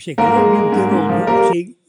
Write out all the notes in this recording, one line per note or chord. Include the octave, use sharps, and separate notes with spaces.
G#2 A#3 A#4
G#3
G#3
G#2
G#2
F3
G3 A#3 A#4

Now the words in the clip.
şekilde. Bir deve oluyor, şey